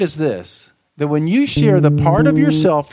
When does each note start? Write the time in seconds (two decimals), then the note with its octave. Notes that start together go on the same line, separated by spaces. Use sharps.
1.56 D3
2.18 D#3